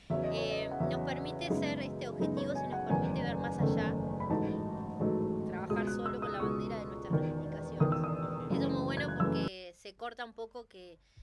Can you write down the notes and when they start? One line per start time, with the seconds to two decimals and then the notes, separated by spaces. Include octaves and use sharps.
0.10 E2 C#3 F#3 C#4 E5
0.24 D#5
0.37 C#5
0.51 D#5
0.71 F#5
0.80 E2 C#3 F#3 C#4 E5
1.50 F#2 C#3 G#3 B3 D#4
2.20 F#2 C#3 G#3 B3 D#4
2.37 C#5
2.55 G#5
2.73 F#5
2.90 F#1 E2 D#3 A3 C#4 G#5
3.60 F#1 E2 D#3 A3 C#4
4.20 B5
4.30 A1 G#2 F#3 A3 D#4 A5
5.00 A1 G#2 F#3 A3 D#4
5.70 C#2 B2 G#3 D#6
5.87 F#6
6.06 E6
6.22 D#6
6.40 C#2 B2 G#3 C#6
7.10 E1 E2 D#3
7.80 E1 E2 D#3 D#6
7.92 E6
8.04 D#6
8.50 F#1 F#2 C#3 E3 A3
8.97 G#6
9.08 F#6
9.20 F#1 F#2 C#3 E3 A3 E6